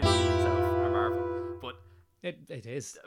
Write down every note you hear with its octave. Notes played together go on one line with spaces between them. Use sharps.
F2 G#2 G#3 E4 F4 G4 B4